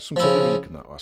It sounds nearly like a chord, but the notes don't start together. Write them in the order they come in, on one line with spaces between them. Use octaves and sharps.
F3 E4 C#3